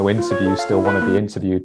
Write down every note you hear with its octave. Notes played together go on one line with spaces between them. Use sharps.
F4
C#5
A4
F5
E4
B4
A#3